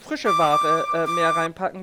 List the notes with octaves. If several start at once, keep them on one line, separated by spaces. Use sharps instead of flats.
D6
D6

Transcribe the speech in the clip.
frische Ware äh, mehr reinpacken,